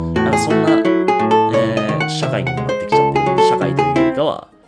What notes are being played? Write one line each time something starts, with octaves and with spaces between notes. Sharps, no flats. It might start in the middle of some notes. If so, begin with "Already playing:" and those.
Already playing: E2
A2 F#4
G#4
A3 F#4
E4
F#3 E4
G#4
A2
A4
C2 C#5
D#5
D#3
F#5
C3 E5
F#5
G#3
C5
C#2 A4
G#4
F#3
A4
C#3
G#4
C4 E4